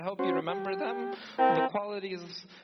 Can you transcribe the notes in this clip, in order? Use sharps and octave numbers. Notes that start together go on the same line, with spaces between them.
C#4 F#4 C5
G4
C4 E4 A#4 G5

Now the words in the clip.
help you remember them, the qualities